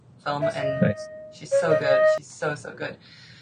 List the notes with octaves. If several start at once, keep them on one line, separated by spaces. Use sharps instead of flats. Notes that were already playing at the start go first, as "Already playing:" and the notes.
E5
D#5
C#5
D#5
D#5